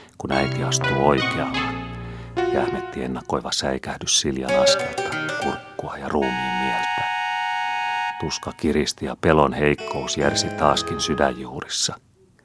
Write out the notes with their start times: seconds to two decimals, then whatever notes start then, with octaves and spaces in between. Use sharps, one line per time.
0.32 C3 G3 E4 C#6 F6
0.81 D#2 B4
1.18 A#2 C4 D#5 F#5 C#6
1.54 A#1 G#4 A4
2.37 F4 F#4
4.49 C#4
4.68 G3
4.79 B3
4.98 G4
5.12 D#3
5.29 D4
5.42 G4
6.22 F#5 G#5 A#5
9.78 A3 F#4
10.20 G#2 E3 D5 G5
10.74 E2 G#4